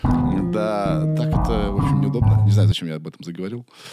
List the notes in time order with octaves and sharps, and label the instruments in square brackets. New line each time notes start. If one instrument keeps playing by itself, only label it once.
[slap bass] D#1 C#2 F#2 B3
F3
D#3
F1 A#1
C#3 C4
G#2